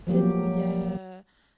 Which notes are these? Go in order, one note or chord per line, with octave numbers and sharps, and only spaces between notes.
F3 F#3 A#3 G4